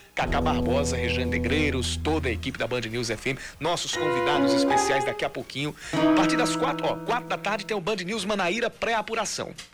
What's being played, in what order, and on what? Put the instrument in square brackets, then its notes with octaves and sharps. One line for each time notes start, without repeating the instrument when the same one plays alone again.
[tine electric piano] E2 [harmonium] B2
[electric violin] F4 B4 [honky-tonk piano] A#6
[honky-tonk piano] C#4
[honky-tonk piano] G4 G#5 [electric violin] G#4
[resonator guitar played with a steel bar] E3 D#4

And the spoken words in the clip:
Cacá Barbosa, Rejane Negreiros, toda a equipe da Band News FM, nossos convidados especiais daqui a pouquinho. A partir das 4, ó, 4 da tarde tem o Band News Manaíra pré-apuração.